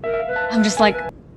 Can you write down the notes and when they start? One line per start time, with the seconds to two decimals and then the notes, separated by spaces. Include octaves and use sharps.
0.03 A#4 E5
0.13 E5
0.20 F5
0.27 B4
0.36 A5
0.52 B4
0.77 A#4 G#5
0.93 B4